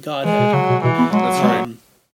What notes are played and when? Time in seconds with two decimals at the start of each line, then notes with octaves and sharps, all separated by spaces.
0.24 E3 G#3
0.39 B2
0.53 C#3 F#3
0.69 B2
0.84 B2 E3
0.99 B3
1.13 F#3 G#3
1.43 G#3